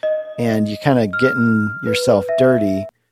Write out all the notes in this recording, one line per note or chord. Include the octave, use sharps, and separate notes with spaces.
D#5
F6
B4
E5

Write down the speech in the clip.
and you're kind of getting yourself dirty,